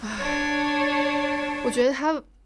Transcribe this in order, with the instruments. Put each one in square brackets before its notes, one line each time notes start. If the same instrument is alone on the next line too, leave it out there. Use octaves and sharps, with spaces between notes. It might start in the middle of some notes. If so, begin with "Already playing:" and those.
[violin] D4 C#5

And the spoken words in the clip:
我觉得他，